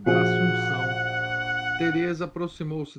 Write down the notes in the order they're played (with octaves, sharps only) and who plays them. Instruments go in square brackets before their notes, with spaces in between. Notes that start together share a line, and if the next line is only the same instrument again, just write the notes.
[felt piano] A#1 [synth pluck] F4 F#4 G#4 [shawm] F#5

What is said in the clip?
da Assunção, Teresa aproximou-se